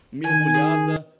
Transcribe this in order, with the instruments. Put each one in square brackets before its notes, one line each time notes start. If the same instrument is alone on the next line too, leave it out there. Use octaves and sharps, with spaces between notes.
[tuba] D#3 [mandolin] G#5
[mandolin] G#4